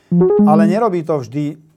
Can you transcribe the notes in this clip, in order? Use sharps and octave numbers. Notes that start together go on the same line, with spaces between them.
F3
F#4
G#4
G#3